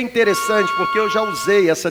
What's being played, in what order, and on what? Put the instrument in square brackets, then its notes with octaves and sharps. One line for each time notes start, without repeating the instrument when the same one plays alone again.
[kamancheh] C#6 F6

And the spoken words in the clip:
interessante porque eu já usei essa